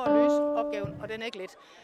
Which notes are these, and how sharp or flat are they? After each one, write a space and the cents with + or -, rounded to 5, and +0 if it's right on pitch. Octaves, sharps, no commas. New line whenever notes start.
D4 +0 D5 +0